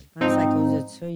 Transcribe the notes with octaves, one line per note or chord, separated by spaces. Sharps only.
G#2 F3 C4 D#4